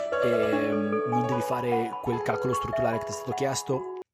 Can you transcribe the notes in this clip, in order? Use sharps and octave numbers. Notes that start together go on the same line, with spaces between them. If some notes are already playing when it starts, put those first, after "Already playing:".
Already playing: D5 E5
B4 C#5
D5
B4 E5
D5
D4 C#5
A4
A4
G#5
C#5
B4 B5
B5
F#5
B5
A4
G#4 A5
B4
C#6
E5
G#4 B5
B5
F#5
B5
F#4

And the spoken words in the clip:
e, um, non devi fare quel calcolo strutturale che ti è stato chiesto,